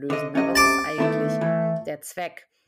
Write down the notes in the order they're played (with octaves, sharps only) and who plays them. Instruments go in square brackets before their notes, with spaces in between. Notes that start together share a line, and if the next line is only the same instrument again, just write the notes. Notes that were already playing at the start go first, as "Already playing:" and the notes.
[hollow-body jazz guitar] D3 D#5
[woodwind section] D2 C3 [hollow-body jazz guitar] C#4 D#5
[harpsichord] A5 D6
[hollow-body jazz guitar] D#3 B3 E4 [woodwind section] A3
[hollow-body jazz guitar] E3